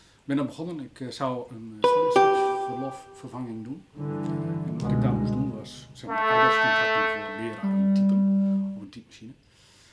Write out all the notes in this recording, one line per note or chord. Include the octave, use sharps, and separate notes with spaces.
B4
G4
G2 D3 E3
C#2 G2 B2 D3 G#3
A3
G3